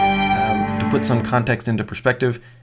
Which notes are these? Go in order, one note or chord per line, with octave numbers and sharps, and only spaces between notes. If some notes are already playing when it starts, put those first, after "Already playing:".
Already playing: G1 G2 D3 G3 G5
G2 D3 A3